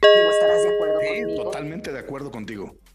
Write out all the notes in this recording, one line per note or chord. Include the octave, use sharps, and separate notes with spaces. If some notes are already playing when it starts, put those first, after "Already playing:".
G#4 D#5